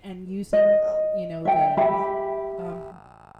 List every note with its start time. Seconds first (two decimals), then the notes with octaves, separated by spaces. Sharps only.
0.53 D#5
1.45 E5 G5
1.77 G4 E5 B5